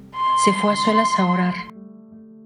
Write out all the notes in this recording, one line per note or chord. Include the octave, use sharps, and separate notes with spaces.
C6
C6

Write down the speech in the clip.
se fue a solas a orar.